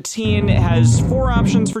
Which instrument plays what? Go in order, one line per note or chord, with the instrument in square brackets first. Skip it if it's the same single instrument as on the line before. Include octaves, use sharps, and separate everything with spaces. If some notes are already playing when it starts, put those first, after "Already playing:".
[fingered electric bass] F#2 A2
A#1 F#2 A2
A#2
E1 A#1 G2 E3
A#1
A2 C#3 F#3 G3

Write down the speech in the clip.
teen has four options for